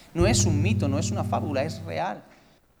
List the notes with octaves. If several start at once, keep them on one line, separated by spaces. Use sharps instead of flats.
G2 A#2